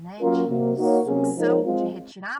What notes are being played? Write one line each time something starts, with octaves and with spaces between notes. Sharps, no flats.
F#3 A#3 C#4 F4 A#4
C3 F#3 A#3
A#3 D#4 F#4 C#5
C3 F#3 A#3 C#4 G#4
F3 G#3 D#4 A#4 C#5
G#3 C4 F4